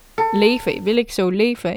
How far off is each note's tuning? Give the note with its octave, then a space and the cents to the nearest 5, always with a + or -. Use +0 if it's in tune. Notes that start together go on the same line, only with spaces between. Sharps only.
A4 +30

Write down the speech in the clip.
leven? Wil ik zo leven?